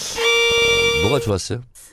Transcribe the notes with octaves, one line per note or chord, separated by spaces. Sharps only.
A#4 D6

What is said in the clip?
어 뭐가 좋았어요?